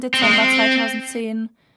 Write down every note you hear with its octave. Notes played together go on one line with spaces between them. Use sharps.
C4
G#3
C4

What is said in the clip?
Dezember 2010,